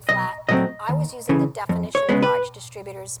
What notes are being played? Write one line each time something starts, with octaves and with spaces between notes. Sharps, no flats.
B1 D#5
A#2 F#3 A3 C4 D#5
D#2
C#3 E3
F2
C#5
C#3 F3 G#3 B3
B4